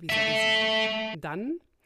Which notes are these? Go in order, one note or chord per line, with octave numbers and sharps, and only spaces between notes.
A4 E5